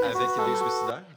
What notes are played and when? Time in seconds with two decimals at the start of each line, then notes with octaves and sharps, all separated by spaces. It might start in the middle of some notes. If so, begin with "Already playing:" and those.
Already playing: B4
0.14 F#4
0.38 A4
0.60 F#4